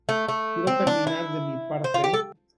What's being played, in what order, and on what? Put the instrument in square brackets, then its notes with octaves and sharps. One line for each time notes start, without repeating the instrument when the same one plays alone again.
[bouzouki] A3
A3
C4
D4
E4
C5
F4
G4
A4